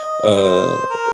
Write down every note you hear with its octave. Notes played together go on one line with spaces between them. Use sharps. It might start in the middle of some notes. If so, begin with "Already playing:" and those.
Already playing: D#5
C5
A#4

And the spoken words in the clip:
呃